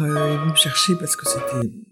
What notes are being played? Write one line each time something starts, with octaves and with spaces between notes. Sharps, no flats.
D#6
D#5 C#6
D#6
C#5 D#6